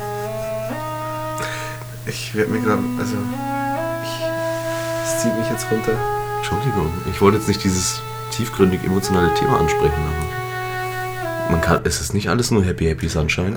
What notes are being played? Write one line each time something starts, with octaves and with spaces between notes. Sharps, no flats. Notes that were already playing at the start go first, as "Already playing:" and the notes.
Already playing: G#3
A3
D#4
B3
C#4
E4
E4
E4
F#4
G#4
A4
A4
F#4
G#4
F#4
E4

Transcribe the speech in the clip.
Ich werde mir gerade, also ich, es zieht mich jetzt runter. Entschuldigung, ich wollte jetzt nicht dieses tiefgründig emotionale Thema ansprechen, aber man kann, es ist nicht alles nur Happy Happy Sunshine.